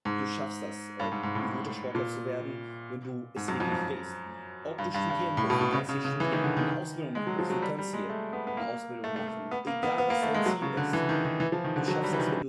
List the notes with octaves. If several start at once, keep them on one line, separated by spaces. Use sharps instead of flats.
G#2
G2
G#2
G#2
A2
A#2
G#2
F#2
F2
F#2
G2
G2
G2
A2
B2
B2
C#3
C#3
C#3
E3
D#3
D3
D#3
G#3
F#3
F3
F#3
G3
G3
G#3
A3
B3
B3
A#3
A3
A3
A3
B3
A#3
B3
B3
A#3
A3
G#3
F#3
C#3
D3
E3
D#3
D#3
E3
F3
D#3
D3
F#3
G3
E3
D#3